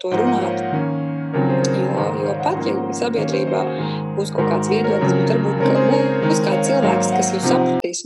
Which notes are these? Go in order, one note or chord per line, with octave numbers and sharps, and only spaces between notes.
G#2 F3 A#3 D#5 F#5
D#5 F#5
C#5 F5
D#3 A#3 C#4
F2 C#3 F#3 C4 D#4 A#4 C#5
G#4 C5
G#4
G#2 D#3 G#3 D#4 G#4 C5
C#5 F5
D#5 F#5
G#2 F3 A#3 C#4
D#3 A#3 C#4 C#5 F5
C5 D#5
C5 D#5
F#4
G#4
G#2 D#3 G#3 D#4 G#4
G#2 D#3 G#3 F#4 A#4
F#4 A#4
A#4 C#5
F2 C#3 F#3
C#3 G#3 C4 D#4 A#4 C#5
G#4 C5
A#4 C#5
D#3 G#3 C4 D#4
C#5 F5
C#5 F5
G#2 F#3 A#3 C#5 F5
D#5 F#5
C3 F3 C4 D#4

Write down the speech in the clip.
to runāt. Jo, jo pat, ja sabiedrībā būs kaut kāds viedoklis, bet varbūt ka būs kāds cilvēks, kas jūs sapratīs